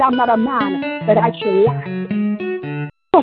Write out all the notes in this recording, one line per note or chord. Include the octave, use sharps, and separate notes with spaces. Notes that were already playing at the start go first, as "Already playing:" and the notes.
B4
C#4
D4
E3
A4
C#3
F#3
G#3
F#4
D3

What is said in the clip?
I'm not a man that I should lie. So